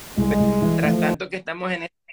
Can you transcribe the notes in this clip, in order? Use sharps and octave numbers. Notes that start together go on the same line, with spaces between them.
C2 G#3
C2
E3
F3 A3